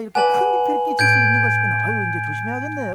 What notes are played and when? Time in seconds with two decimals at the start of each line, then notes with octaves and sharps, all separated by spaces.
0.15 B4 D5 F#5 G#5 A5 F#7
0.99 A2 G6 G#6 D7